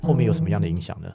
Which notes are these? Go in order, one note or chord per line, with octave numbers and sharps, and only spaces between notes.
D#3 E3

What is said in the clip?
后面有什么样的影响呢？